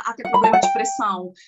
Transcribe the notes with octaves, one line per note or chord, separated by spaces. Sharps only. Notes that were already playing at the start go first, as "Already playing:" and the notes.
F#5
B5
A5
F#5
G5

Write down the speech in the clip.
a ter problema de pressão,